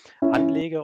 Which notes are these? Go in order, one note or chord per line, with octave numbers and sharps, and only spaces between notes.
C#4 E4
C#4 E4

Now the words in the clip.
anlege.